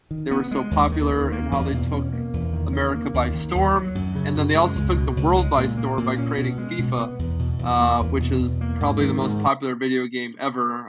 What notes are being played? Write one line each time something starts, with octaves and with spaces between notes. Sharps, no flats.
D#3
B3
G#3
D#2
D#3
D#2
A#3
E2
B2
C#4
A#3
E2
D#3
C#4
A#3
D#2
D#3
D#2
F#3
F#2
C#3
F#2
G#3
C#2
B2
C#2
G#3
A#2
A#3
A#2
C#4
B2
G#3
B2
B3
E2
B2
E2
A#3
E2
B2
E2
A#3
G#2
D#3
G#2